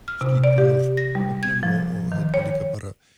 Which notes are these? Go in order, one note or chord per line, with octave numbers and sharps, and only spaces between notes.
F6
C3
D5
G4
A#6
G3
G#6
F3
D#3
C#5